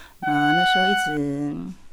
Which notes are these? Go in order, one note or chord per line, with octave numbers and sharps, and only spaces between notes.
F#5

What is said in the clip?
那那时候一直